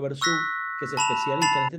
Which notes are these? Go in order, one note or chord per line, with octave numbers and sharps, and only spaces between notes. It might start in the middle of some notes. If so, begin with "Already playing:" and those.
C#6 E6 F#6 A#6 B6
A5 B5 E7 F7
A5 B5 A6 C7 F7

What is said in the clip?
Bersú, que es especialista en este